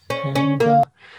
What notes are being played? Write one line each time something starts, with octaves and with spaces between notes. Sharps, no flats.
C#4
C#4
A#3